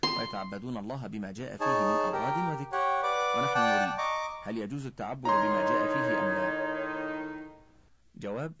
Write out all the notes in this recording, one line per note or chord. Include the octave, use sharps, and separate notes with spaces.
C6
D#4 G#4 C#5 A5
G4 A#4
G4 C#5 F#5
B4 D5 F#5 D6
D5 F#5 G5 A5
D#5 A#5 C#6 D6
A2 D#3 D#4 C#5 A#5 C6